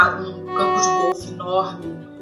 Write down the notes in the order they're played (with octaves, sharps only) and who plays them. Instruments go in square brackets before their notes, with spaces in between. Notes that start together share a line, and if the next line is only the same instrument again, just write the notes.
[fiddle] F#4